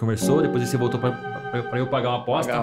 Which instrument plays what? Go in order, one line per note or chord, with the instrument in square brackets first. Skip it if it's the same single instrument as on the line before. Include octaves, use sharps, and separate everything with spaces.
[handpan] F#3 [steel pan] A#3 C#4 [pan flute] G#4 [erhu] G5